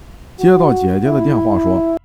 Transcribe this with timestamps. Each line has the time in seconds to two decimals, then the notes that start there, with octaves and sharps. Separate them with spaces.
0.39 F#4
1.05 E4